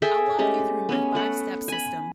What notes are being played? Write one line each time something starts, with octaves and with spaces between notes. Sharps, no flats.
G#4 A4 E5 G5
G#3 A3 C#4 G4
B3 C#4
A3 F#5
G#5 B5